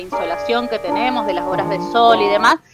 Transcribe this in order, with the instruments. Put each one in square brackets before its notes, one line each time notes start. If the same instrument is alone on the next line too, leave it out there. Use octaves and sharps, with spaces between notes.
[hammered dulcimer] G#4 A#4 D5 E5
D4 A#4
F3
D#3 F#3 F#5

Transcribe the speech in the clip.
insolación que tenemos, de las horas de sol y demás,